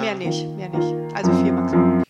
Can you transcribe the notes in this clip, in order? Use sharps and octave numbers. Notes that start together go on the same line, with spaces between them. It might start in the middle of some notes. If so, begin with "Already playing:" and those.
D#3 A#3 F4
D#3 A#3 F4
F#2 F3 C4
F#2 F3 C4